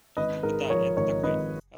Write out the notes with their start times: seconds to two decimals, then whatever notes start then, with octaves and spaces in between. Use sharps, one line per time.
0.17 G#1 B4 D#5
0.43 G#2 A#4
0.70 F3 A#4 C#5
0.97 G#1 A#4 C#5
1.23 G#1 B4 D#5